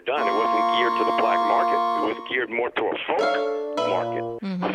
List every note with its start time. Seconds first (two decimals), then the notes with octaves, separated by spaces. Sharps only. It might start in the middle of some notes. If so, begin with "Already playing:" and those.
0.17 A#3 F4 C#6
3.19 D4 A4 C#5 E5 F5
3.77 A#2 B4 E5